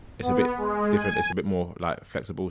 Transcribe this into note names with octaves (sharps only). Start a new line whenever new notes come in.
B3
G#3
G#5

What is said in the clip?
it's a bit different. It's a bit more like flexible.